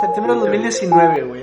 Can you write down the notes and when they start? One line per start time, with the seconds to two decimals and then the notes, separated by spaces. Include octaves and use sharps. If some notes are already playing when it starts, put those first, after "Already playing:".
Already playing: G#5
0.08 A#4 C#5
0.25 F4
0.41 C5
0.58 F4
0.75 C5
0.91 F4 G#5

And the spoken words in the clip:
Septiembre del 2019, güey.